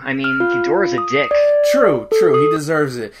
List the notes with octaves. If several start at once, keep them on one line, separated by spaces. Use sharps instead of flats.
F6
F4
D#6
D5
A4
D#6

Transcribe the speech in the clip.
I mean, Ghidorah's a dick. True, true. He deserves it.